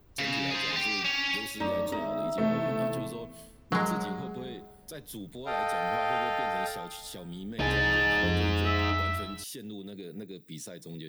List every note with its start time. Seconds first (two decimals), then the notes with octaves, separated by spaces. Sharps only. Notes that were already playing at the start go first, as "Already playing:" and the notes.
0.19 C#3
0.51 G#4 C5
0.76 G4
1.05 C#4
1.60 F#2 A3 D#4 C#5 D5
1.92 G#3 B3 D#4 E5
2.38 C3 E3 A3 B3
3.72 F#3 G#3
5.46 A4 D#5 F5 G5
7.60 C2 D#4 G#4 A5
8.23 F2
8.65 E5